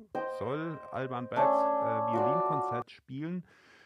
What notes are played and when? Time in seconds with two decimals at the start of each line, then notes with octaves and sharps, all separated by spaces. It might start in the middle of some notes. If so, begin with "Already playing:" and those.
0.15 C5 D#5 G5
1.36 A3 C#4 D4
2.13 F4 F#4 D5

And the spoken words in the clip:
soll Alban Bergs äh, Violinkonzert spielen.